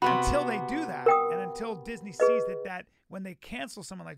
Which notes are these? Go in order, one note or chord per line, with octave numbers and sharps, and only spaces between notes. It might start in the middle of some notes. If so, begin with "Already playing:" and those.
C3 B3 F#4 B5
A#4 G5 D#6
G#4 B4 D#5